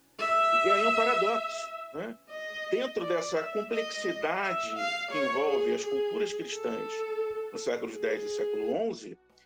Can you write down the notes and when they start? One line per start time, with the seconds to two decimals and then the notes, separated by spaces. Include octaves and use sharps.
0.19 E5
2.30 D#5
3.01 D5
3.36 E5
3.71 D#5
4.42 E5
4.76 F5
5.12 C#5
5.47 G#4
5.83 G#4
6.53 A4
7.93 G#4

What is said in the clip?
E aí é um paradoxo. Né? Dentro dessa complexidade que envolve as culturas cristãs nos séculos X e século XI,